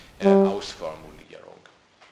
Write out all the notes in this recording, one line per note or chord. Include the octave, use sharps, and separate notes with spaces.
G3